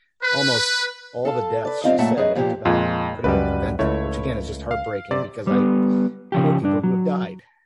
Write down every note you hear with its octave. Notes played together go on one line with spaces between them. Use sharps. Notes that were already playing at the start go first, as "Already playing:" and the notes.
B4
A4 F5 A5
B4 D5
G2 C3 C4 F4 D#5 F5
F#2 A#2 A3 E5 F#5 A5
F#2 G#4 B4 D#5
A#2 F3 A#3 E4 G4 A#4
F2 A#2 G#3 F4
C#2 F#2 G3 B4
C#2 A3 E4 C#5
F5
C3 D5
G3 B3
C#3 F3 G4
G2 D4
F#3